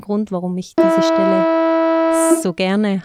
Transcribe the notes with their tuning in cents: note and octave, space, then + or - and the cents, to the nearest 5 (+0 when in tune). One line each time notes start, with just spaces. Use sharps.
E4 -15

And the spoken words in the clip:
Grund, warum ich diese Stelle so gerne